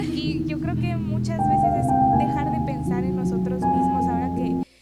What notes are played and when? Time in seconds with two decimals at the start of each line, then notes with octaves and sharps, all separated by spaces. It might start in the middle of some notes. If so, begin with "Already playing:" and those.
Already playing: E2 C3 D#3
0.26 E2
0.64 E1
1.01 E1
1.38 D2 G5
1.63 F5
1.76 C3
1.88 G5
2.12 D#2 G#5
2.50 D#2
2.87 F#3
3.24 F#3
3.61 F2 G#5
3.99 F2
4.37 F2